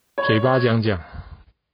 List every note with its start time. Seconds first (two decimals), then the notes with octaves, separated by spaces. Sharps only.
0.18 C#5